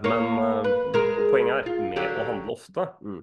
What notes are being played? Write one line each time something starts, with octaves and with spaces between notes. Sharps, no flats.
A#3 C#5
B4
G#3 A#4
F4
D3 F#3 G4